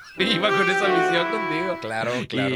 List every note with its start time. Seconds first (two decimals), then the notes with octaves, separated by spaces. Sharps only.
0.16 G2 E3 G3 C4
0.48 G4
0.81 D3 F3 A3 F#4
1.14 E4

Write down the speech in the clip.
iba con esa misión contigo. Claro, claro.